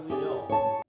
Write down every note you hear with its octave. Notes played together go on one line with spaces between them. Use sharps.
G4 G#4 D5
C#5 A5